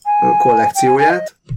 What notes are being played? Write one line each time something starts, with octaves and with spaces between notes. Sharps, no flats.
G#5
G5
G#5
G#5
D#5